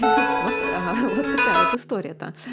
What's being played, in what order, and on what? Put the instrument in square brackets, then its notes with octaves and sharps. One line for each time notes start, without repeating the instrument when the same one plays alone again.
[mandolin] A4 F#5
C#4 B4
E4 B4
A4 B4
C#4
C#4
C#4
A4
C#4
B3 B4
B3 E5